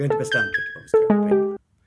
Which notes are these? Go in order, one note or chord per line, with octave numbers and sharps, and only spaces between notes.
A4
G6
G#6
A4
G#3
G4